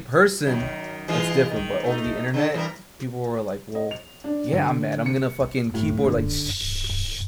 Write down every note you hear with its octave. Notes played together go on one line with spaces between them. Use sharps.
F#2 D#3
E3 G#3 F4
D#3
A3 D#4
D3 A4
E3 G3 A#4
D#5
F7
D4
D3
C#7
A2
D3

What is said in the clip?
person, it's different, but over the internet, people were like, well, yeah, I'm mad. I'm gonna fucking keyboard like shh,